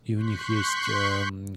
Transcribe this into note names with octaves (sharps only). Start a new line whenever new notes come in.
C6 C#6 F#6 G6 B6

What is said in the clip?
и у них есть эм,